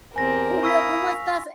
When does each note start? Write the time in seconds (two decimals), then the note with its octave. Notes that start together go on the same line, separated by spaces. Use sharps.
0.16 E2 C4 G4 A#4 G#5 A#6
0.63 E4 F5 C#6 D#6 E6 B6